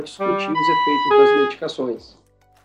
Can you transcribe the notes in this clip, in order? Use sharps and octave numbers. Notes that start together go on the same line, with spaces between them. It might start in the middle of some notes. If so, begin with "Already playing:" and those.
G3
B5
G#4